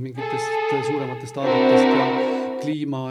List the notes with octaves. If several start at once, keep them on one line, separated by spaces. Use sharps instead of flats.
G#4 A4
C4 D4 E4 F#4 A#4